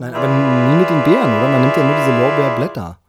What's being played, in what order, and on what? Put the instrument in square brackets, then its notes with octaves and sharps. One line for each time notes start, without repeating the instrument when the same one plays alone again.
[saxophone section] E4 F4 G#4 B4 D5 E5